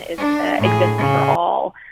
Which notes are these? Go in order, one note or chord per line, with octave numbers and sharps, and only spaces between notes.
D4
A2 G#4
C#3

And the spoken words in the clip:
is uh, exists for all.